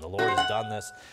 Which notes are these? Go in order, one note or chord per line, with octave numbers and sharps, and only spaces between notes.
F#4
C5
F#5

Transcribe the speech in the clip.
The Lord has done this.